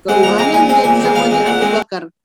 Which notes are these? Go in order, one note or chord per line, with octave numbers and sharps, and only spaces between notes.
G#3 C4 F#5
A#2 A#5
G#3 C4 A#5
A#2 G#5
G#3 C4 G#5
A#2 G#5
G#3 C4
A#2 F5
G#3 C4
A#2 F#5
G#3 C4